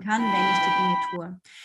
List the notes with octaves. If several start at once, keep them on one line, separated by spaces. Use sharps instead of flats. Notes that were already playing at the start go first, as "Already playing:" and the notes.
G5 B5